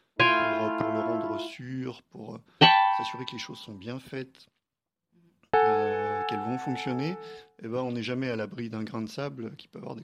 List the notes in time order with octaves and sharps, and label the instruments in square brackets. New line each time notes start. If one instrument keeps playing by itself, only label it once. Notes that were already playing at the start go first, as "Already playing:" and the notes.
[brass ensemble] A3 E4 [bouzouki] F4 [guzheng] G5 G#5
[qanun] G5 A5 B5 C#6
[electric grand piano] A4 F#5 G#5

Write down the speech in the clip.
pour, euh, pour le rendre sûr, pour euh, s'assurer que les choses sont bien faites, euh, qu'elles vont fonctionner, eh ben, on n'est jamais à l'abri d'un grain de sable qui peut avoir des